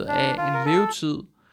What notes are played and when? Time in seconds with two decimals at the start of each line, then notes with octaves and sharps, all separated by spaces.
0.08 D4
0.37 F4
0.54 A#4
0.65 A4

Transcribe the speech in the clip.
af en levetid,